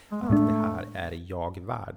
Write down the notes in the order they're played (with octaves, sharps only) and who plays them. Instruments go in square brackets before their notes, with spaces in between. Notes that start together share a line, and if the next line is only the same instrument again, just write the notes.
[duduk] G#3
B3
[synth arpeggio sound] A2 G#3 D4 [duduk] A3